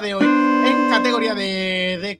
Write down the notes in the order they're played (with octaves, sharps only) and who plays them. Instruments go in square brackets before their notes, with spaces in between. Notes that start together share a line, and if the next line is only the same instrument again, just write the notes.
[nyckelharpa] B3 C5 [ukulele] D4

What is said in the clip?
de hoy en categoría de,